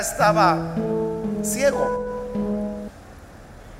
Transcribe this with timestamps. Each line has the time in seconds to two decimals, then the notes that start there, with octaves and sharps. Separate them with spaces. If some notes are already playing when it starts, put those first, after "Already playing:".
0.20 E3
0.76 A3
1.24 G#3
1.72 B4
2.35 G#3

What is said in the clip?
estaba ciego.